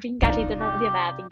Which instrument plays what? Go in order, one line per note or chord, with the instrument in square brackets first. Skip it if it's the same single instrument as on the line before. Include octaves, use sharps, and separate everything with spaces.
[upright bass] C3 [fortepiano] D4 D#4 F4
[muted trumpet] G4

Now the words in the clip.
fi'n gallu defnyddio fe, fi'n